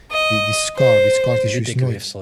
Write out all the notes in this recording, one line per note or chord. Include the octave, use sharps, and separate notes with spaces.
D#5
C5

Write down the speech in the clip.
die, die scar, die scar tissue is nooit, ja.